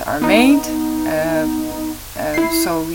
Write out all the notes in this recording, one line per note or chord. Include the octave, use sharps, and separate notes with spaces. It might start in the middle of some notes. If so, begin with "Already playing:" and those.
B3 D#4
E4 C7